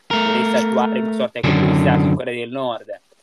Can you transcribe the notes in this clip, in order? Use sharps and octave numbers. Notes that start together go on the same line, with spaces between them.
A3 A#4
F#2 D3 D#3 F#3 D4